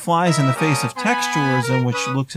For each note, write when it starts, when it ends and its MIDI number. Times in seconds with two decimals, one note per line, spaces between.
0.24 0.55 64
0.24 0.55 70
0.24 0.55 75
0.24 0.55 76
0.55 0.86 55
0.55 0.86 58
0.55 0.86 61
0.55 0.86 70
0.55 0.86 81
0.55 0.86 87
0.96 1.59 59
0.96 1.59 80
0.96 1.59 83
1.62 1.79 70
1.91 2.10 61
1.91 2.10 71
1.91 2.10 87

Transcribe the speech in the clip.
flies in the face of textualism, which looks